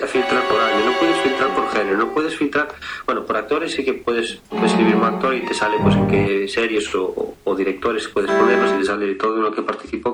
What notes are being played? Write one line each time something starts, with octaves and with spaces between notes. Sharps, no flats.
E4 F#4 G4 C#5 F#6
F3 F#3 G#3 A3 F#4 G#4
A#5
G#1 G2 A#2 D#3 G3
G3 A3 E4 G4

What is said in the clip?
filtrar por año, no puedes filtrar por género, no puedes filtrar, bueno, por actores sí que puedes, puedes escribir un actor y te sale pues en qué series o, o- o directores puedes ponerlos y te sale todo lo que participó